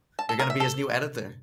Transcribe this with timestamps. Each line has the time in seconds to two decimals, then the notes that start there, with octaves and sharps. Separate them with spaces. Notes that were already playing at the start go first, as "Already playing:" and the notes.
0.19 A5
0.29 A4
0.39 A#4
0.50 E5
0.60 A4